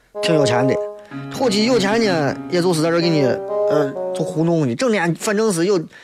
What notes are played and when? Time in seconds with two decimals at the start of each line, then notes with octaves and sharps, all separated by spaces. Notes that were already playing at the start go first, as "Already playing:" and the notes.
0.15 G#3
1.11 C#3
1.42 B2
1.66 C#3
1.74 C3
2.06 C#3
3.01 G3
3.49 G#3
3.95 F#3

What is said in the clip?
挺有钱的。伙计有钱呢，也就是在这给你，呃，就糊弄你，整天反正是有，